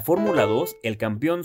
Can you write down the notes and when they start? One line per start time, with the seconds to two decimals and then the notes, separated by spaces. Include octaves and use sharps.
0.16 E4
0.26 C5
0.36 A4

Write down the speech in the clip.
Fórmula 2, el campeón